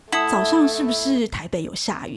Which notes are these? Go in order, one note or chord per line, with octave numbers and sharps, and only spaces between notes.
A3 E4 F#5 A5 D#6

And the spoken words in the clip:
早上是不是台北有下雨？